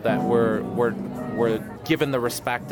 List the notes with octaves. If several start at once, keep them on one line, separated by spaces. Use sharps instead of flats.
C#3 G3 A3 B3